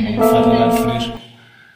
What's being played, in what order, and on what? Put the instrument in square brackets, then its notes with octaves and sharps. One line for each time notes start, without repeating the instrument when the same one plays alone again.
[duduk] A#3 [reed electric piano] B3 A4 E5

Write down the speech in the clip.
uma lufada de ar fresco